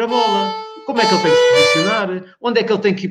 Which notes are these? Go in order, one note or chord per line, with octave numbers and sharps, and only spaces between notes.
A4
A4
B4
D5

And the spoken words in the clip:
a bola, como é que ele tem que se posicionar, onde é que ele tem que ir